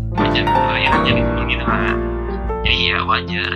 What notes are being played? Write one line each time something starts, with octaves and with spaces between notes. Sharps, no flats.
G2 D3 F3 A3 A5
A#5
A5
A#5
G2 E3 A#3 C#6
A#2 F3 A3